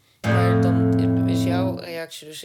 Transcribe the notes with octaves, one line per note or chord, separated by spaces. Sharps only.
F2 A2